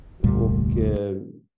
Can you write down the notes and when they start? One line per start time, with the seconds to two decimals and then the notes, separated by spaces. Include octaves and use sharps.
0.24 F1 D2 A#2 G3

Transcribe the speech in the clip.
Och eh,